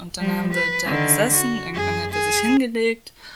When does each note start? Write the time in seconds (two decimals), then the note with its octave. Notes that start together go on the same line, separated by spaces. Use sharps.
0.20 F3 G3
0.53 B4
0.85 D3 D#3
1.33 F#4
1.74 F#2 G#4
2.11 G#4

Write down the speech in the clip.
Und dann haben wir da gesessen. Irgendwann hat er sich hingelegt